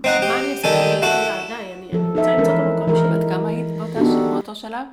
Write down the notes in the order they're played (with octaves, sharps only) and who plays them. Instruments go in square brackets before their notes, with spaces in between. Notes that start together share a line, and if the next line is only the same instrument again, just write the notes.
[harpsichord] C4 D#4 F#5
G4
D#3 G3 A4 G#5
E4 F#4 A4
[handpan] F3 A4
D#4 A4 E5
E3 G#3 C#4 A#4 B4
E3 G#3 A#4
B3 D4 D#4 F#4 G4 A4